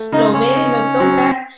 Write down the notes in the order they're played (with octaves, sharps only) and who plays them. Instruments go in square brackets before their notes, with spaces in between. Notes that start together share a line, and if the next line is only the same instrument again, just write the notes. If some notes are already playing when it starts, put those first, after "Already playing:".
Already playing: [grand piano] A3
[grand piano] C#3 [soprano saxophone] D#4
[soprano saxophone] C#4
[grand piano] D#4
F#3